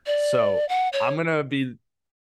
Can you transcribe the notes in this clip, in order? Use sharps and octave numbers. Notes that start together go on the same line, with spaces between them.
D5
F#5
C#5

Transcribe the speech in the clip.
So I'm going to be